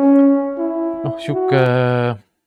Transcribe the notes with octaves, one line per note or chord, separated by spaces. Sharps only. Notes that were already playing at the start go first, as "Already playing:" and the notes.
Already playing: C#4
E4
F#4